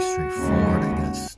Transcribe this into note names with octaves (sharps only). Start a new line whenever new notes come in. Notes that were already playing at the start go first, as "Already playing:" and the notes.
Already playing: F#4
D#2 C#3 G#3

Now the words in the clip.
straightforward, I guess,